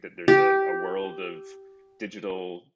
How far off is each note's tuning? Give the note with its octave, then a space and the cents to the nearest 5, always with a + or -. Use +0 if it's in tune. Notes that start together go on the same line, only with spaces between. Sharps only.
G4 -10